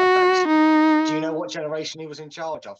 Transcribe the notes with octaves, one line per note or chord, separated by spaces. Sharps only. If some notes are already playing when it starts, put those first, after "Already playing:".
Already playing: F#4
D#4